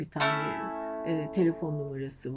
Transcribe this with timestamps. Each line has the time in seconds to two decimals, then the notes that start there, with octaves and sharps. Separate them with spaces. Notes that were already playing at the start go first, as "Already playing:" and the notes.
0.20 A3 C#4 E4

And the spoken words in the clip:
bir tane e, telefon numarası